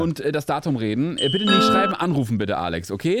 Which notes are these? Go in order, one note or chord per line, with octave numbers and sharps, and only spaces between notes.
F#7 G7
A3 C4 E6 G#6 E7